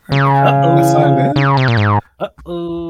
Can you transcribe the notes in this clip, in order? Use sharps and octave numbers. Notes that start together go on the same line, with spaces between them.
C#3
C#3
C3
A#2
G#2